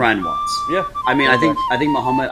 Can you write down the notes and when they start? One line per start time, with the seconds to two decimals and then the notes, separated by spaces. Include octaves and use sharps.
0.22 D6
0.95 D6
1.03 C6
1.11 A#5
1.20 C6
1.56 C6
1.68 A#5
1.86 A#5
2.03 A5